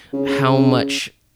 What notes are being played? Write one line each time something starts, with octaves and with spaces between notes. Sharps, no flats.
C#3
C#3